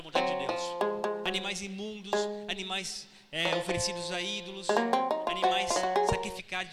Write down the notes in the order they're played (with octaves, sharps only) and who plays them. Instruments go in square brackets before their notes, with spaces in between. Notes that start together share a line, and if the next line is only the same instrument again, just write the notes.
[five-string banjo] F#3 [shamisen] C4
[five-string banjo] F3
[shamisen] G#3
G#3
F#3
G#3
[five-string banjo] F#3
F3
F3
[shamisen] G#3
[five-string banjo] F#3 [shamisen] A#3
[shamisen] C4
D#4
F4
[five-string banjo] F3 [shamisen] F#4
[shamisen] F4
[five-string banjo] F#3
[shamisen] F#4
G#4
A#4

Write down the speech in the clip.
a vontade de Deus. Animais imundos, animais é, oferecidos a ídolos, animais sacrificados